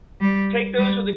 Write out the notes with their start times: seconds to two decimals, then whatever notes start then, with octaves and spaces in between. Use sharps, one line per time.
0.21 G3
0.78 G3